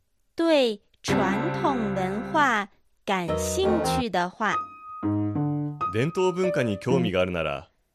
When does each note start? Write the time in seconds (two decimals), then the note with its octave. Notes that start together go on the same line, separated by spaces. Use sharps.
1.08 C#2 G3 C4 A5
3.28 E2 F#3 B3 A#4 D#5 E6
3.63 F2 D#3 A3 C#4
3.84 D#2 E3 A3 C4 F#4 A#4
4.53 D#6
5.03 G#2
5.35 D3
5.81 D#6
6.43 D5
6.90 F3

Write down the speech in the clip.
对传统文化感兴趣的话，伝統文化に興味があるなら